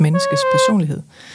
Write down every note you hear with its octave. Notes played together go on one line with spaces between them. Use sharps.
C#5
C5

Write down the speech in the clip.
menneskes personlighed.